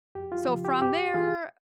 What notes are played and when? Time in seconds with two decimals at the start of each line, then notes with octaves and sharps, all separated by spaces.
0.15 F2 G4
0.32 F4
0.48 C#3 F3
0.65 G4
0.82 G2 G4
1.14 E3 F4 G#4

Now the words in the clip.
So from there,